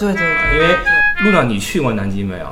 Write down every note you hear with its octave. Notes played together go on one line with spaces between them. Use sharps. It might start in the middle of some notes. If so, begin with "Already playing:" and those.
E4
D#4
G#5
F4